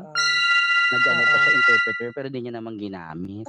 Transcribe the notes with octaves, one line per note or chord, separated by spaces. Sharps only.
F6 B6